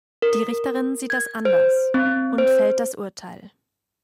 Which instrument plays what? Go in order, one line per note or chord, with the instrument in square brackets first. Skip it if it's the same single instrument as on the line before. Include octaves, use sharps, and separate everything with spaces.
[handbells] A#4
G#6
C5
C4
C5